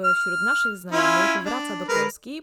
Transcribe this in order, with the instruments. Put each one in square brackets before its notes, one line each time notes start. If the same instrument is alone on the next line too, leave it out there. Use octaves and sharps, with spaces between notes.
[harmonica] F6
C#4 E4 F4
D4
G#3 A#4 B4